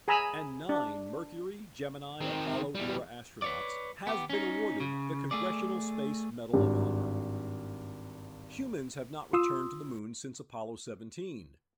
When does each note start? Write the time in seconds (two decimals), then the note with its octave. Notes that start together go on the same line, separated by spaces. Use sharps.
0.08 G#4 G#5 A#5 B5 E6
0.69 D4
2.21 D#3 C4
2.75 E2 G3
3.42 B4 C#5 D5
4.07 B3 G4
4.30 C#4 D#4
4.80 C#3
5.31 A3 G#4 D5
6.54 G#1 G2
9.33 F4 C6 D#6 E6